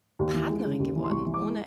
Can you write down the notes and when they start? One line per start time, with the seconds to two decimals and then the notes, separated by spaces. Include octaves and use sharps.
0.19 D#2
0.34 E3
0.50 G#3
0.65 C#3
0.80 D#2
0.96 E3
1.04 C6
1.10 C2 C#6
1.26 E3
1.34 D6
1.41 G#3